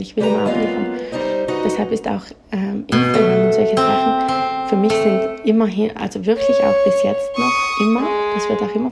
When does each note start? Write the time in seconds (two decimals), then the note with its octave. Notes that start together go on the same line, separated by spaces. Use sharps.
0.20 D#2 G3 G4 B4 C#5 A#5
0.45 F#3 G#3 A#3 B3 F4 F5
1.12 G3 D#4 C5 D#5
1.48 D#4 F#4 B4 D#5
2.92 B2
3.14 A3
3.77 C4
4.28 C4
4.90 A3
6.37 C#5
7.35 C#6 D#6
7.99 G#3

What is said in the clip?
Ich will immer abliefern. Deshalb ist auch ähm, Instagram und solche Sachen für mich sind immerhin, also wirklich auch bis jetzt noch immer, das wird auch immer